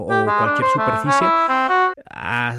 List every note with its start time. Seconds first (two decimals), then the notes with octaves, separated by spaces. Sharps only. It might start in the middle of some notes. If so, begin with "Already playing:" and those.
0.10 G4
0.27 G#3
0.46 D4
0.62 C5
0.78 A3
1.07 C#4
1.21 E4
1.49 C4
1.69 F#4